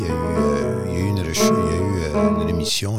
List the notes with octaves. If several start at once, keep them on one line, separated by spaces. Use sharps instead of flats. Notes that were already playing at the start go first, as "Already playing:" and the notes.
Already playing: A2 C#4
B3
G#3
A3
B2
F#3
B2 G#3 A3
F#3
A2 G#3 A3